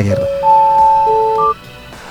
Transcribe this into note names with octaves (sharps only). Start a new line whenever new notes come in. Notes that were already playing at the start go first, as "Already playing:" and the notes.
C#5
A5
A5
A4
D6